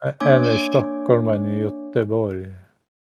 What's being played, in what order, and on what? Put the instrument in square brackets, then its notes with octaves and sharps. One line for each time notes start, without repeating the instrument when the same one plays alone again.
[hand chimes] A#3 D4 C#5 G#5 D6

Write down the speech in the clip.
En är i Stockholm och en i Göteborg.